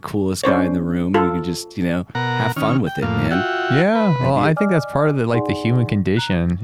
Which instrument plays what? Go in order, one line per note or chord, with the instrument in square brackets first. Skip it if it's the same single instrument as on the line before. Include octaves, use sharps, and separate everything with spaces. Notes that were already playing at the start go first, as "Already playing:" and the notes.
[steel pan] C#4 D4 C5 C#5
F4 A4
[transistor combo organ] B2 A#4 F#5 A#5
D#3 C#4 F6
G5
F2 A2 A#3 F5
F4 F#4 E5 F#5 G5
B4
[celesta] D5 D#5 G#5 D6 F6
D#4 G#4 D5 F#5 G#5 C6
A#5 F#6